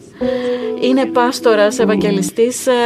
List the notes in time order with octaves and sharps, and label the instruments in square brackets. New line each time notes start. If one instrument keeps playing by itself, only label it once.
[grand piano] B3 [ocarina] C5
[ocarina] B4
A4
G4
E4
E4
D4
C4
[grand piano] G3 [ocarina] D4
[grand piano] F3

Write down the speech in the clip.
Είναι πάστορας, ευαγγελιστής